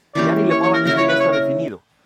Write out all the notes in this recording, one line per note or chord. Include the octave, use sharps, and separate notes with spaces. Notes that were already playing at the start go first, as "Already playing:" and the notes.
E3 A#3 C#4 G4 D5
C#5
C#5
A#4
C#3 F#3 C#4 E4 A#4
C#5
B4
C#5
A#4